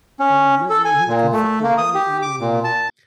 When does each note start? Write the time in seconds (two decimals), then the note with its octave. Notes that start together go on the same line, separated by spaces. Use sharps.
0.20 C#4
0.70 A4
0.85 G#5
1.08 A#2
1.33 A3
1.63 A#3
1.78 D#6
1.95 G4
2.22 D6
2.40 A#2
2.64 A5